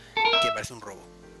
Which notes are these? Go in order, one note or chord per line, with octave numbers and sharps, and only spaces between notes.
A4
A#4
E5